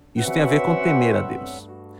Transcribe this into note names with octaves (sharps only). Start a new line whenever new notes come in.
C4 C#4 F#4 B4 E5 F#5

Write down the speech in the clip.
Isso tem a ver com temer a Deus.